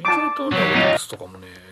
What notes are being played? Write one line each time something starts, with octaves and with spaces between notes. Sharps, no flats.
A5 D6
F#3 G4
D#4 F4